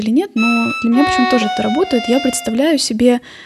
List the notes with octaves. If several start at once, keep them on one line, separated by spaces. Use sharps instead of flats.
E6
F#4
F#5
F5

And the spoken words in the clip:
или нет, но для меня почему-то тоже это работает. Я представляю себе